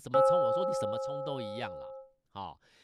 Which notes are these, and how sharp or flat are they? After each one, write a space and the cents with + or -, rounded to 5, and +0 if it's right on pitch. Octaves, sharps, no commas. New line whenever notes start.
C5 +30 G#5 +0 E6 -15